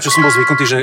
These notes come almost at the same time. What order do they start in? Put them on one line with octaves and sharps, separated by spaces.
C#6 B6 C6 G#6 F6